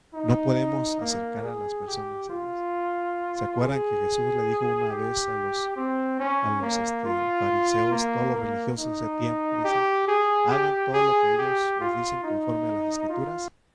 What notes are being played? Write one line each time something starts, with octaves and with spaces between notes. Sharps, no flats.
D#4
A#3
G#4
G4
F4
G#4
G4
C4
C#4
A#3
F4
A#3
A#3
D#4
G4
G#4
G4
G#4
G4
F4
D#4
F4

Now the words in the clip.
no podemos acercar a las personas a Dios. ¿Se acuerdan que Jesús le dijo una vez a los, a los este, fariseos, todos los religiosos de ese tiempo, dice, hagan todo lo que ellos os dicen conforme a las escrituras,